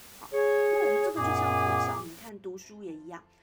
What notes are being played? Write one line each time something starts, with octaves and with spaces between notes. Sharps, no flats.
G#4 C#5
F#2 A#2 B3 G#4 G#5 D6